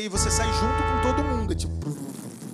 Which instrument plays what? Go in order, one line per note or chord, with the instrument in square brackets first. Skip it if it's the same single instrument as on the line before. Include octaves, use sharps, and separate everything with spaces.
[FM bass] G#1 [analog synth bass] E2 [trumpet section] C#4 A4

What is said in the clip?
E você sai junto com todo mundo, é tipo,